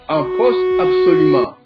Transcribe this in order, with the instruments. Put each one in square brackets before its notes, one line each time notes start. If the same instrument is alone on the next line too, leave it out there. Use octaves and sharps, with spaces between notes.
[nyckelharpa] F#4